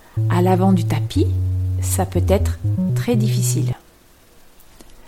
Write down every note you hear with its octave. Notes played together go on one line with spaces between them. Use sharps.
A2
F#2
F#2
E2
E2
G#2
F#3
B2
B2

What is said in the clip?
à l'avant du tapis, ça peut être très difficile.